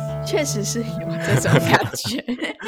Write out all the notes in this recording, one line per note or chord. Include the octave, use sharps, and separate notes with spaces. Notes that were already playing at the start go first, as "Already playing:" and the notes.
Already playing: D3 A3
D2
D2
D3
A3
E3
E3
D2
E3